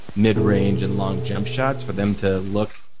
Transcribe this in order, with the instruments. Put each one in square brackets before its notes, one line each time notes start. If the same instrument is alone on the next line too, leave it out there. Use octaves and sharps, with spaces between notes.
[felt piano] B2 E4 G#4 A4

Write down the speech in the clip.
mid range and long jump shots, for them to look